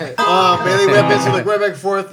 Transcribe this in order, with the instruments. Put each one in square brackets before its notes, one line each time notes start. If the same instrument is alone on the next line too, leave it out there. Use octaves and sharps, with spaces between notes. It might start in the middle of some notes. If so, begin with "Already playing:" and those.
[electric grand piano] G#4 B5 G6 [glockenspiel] A#5 D#6
[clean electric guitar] C3 [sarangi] E3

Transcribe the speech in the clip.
Uh, melee weapon. So like right back and forth.